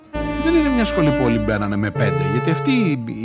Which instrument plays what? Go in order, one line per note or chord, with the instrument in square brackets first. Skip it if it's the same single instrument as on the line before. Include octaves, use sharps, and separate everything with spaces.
[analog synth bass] A1 [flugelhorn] D4
[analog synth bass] C#3 [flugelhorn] A4